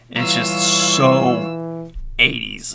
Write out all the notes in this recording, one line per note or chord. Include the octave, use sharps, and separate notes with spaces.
E3 G3 F4 C#5 F5 A#5 C#6 E6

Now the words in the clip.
It's just so 80s.